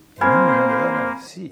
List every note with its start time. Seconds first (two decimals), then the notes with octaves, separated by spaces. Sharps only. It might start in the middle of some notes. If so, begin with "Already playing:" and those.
0.21 A#3 C4 C5 G#5 B5 F6 G#6